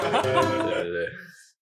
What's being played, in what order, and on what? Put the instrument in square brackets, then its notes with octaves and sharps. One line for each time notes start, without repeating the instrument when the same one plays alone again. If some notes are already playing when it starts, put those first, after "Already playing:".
[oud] G#3
C3
E4